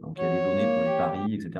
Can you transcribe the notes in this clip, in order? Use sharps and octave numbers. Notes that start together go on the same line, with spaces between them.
F#3 C#5
A#3
G4